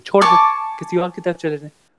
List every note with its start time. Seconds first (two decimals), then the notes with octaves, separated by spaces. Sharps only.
0.21 G#5 A5 C#6 D6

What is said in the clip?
چھوڑ دیں، کسی اور کی طرف چلے جائیں۔